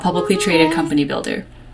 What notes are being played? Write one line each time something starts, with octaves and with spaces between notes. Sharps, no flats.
G#4
G#4
D#4
E4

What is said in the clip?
publicly traded company builder.